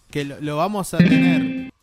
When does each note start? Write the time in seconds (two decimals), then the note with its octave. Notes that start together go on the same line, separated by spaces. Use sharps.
0.99 F3
1.05 G3
1.11 C4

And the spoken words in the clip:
Que lo, lo vamos a tener.